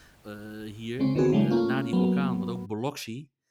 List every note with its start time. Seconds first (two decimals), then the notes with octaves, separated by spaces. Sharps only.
0.99 C#3 G#3 C4 C#4
1.15 D3 D#3 B3 C4 F#4 G#4
1.32 C#3 E3 F#3 G#3 A3 D4
1.50 A3 A#3 C#4 F4
1.93 F#3 A#3 B3